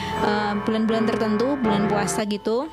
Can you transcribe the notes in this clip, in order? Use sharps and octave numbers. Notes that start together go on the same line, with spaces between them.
B1 B2 G#3 A4
A#4
A4
B1 B2 G#3
D#2 D3 F3 A4
A4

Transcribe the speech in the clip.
eh, bulan-bulan tertentu, bulan puasa gitu.